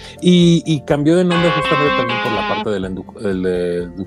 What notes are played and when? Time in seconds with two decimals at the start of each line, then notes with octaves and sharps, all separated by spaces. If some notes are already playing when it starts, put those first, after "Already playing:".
1.31 G#4 C5 F#5 C#6
1.65 C4
2.10 G#3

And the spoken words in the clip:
Y, y cambió de nombre justamente también por la parte del endu- el, eh,